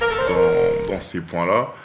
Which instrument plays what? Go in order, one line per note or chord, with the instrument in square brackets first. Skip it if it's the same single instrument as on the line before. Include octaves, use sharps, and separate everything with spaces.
[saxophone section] A#4
A4
C5
C#5
A#4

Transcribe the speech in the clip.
dans, dans ces points-là,